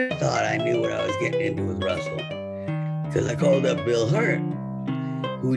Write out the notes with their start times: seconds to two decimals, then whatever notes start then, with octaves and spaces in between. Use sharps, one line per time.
0.11 E2 D#5
0.35 F5
0.47 C3 E3
0.59 E5
0.74 D5
0.84 E2 C#5
0.99 C#5
1.09 C5
1.21 C3 E3
1.33 B4
1.57 G2
1.82 C#5
1.89 D5
1.94 D#3 C#5
2.06 C#5
2.19 D#5
2.30 G2 D5
2.68 D#3
3.04 D2
3.41 D3 F3
3.53 D#5
3.65 D5
3.77 D2 C#5
4.14 D3 F3
4.51 C2
4.88 C3 D#3
5.24 C2 C5